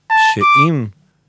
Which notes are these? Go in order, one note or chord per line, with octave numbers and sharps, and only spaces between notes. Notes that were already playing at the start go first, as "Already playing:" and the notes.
A5
D6